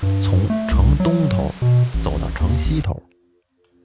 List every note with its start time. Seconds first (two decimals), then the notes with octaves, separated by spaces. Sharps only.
0.03 G2
0.50 A3
0.72 C2
1.00 F#3
1.62 B2
1.94 A1
2.40 D#2
2.65 A1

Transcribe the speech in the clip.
从城东头走到城西头。